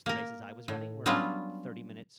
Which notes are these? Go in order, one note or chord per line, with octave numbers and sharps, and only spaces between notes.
A#3 A#4
A2
F#3 G3 B3 C#4 D4 F4